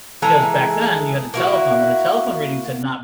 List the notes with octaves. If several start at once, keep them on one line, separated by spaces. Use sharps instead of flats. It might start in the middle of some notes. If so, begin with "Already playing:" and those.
E3 G#3 A4 A#5
A#3 E4 F#4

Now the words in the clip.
because back then you had the telephone and the telephone readings had not